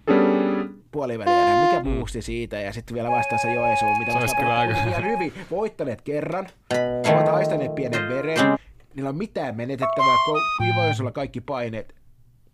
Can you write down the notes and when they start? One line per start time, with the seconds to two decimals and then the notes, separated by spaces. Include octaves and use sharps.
0.07 G3 B3 C#4 D4 G#4 A4
1.27 F4
3.07 C#5 G#5
6.71 B2 B5
7.04 D#3 F3 A3 E4 F5
7.93 F4 C5 D#5
8.36 C#3 G#3 C4 G4 C5
9.82 E5 C#6
9.99 C6
10.34 D#6
10.60 A2 G5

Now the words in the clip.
puolivälierä, mikä boosti siitä ja sitten vielä vastaassa Joensuu, mitä vastaan aika- hyvin, voittaneet kerran, ovat haistaneet pienen veren, niillä on mitään menetettävää, Joensuulla kaikki paineet,